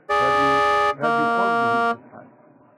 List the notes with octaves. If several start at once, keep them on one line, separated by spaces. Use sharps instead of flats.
G#4 D5
A#3